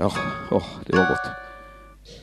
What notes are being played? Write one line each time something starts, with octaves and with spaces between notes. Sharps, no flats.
C#5 D#6
C#5 D5 F#5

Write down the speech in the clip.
Ja, åh, det var godt.